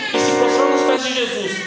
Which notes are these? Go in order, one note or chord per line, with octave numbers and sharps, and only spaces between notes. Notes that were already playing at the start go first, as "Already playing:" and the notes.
D4 F#4 A#4 C5